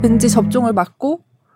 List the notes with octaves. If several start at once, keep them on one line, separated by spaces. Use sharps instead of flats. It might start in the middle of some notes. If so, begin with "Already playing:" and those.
Already playing: A1 G#2 E3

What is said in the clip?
왠지 접종을 맞고